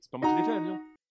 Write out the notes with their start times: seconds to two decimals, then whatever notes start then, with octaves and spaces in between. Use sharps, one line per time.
0.22 D#4 F#4 A#5